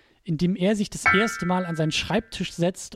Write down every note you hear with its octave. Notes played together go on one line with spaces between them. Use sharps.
E6 F6 G6 A6 B6 C#7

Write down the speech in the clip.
in dem er sich das erste Mal an seinen Schreibtisch setzt,